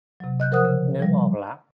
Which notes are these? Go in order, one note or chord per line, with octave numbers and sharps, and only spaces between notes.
C3 F#3
D#5 F#6 G6
F3 A#4 C5 F#5 D#6 F#6
C#3
F3 G3